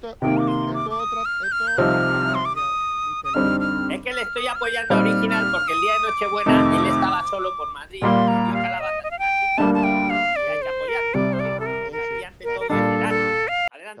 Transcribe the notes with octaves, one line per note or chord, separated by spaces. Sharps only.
C3 D#3 A#3 G5
D6
C6
D6
D6
D#6
F6
G6
F6
G6
C2 C3 F3 C4 D#4 F6
C6
D6
D#6
D#6
F2 D3 G3 C4 D#4 F6
F6
F6
D#6
F6
G6
A#2 G3 C4 D#4 F6
F6
D#6
D6
F2 C3 D#3 A3 D#4
A#2 G3 A#3 C6
A#5
F5
D#5
D#5
F5
G5
D2 D3 G3 A#3 A5
A5
G5
F5
D5
C5
A#4
C2 C3 G3 D5
C5
D5
A4
A#4
A#4
A#4
A#4
A#2 G3 D4 A4
A4
F5